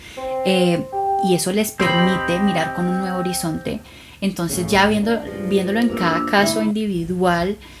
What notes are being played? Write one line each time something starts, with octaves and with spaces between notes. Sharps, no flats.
C4
G4
C4 G4 C5 D#5 B5
C2 A2 C#3
D4
G2 F3 G#3
A#4
G2 A#3 D4 D6 E6
D3 A3 D#4 E4